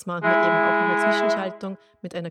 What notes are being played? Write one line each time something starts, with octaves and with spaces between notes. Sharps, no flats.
G#3 E4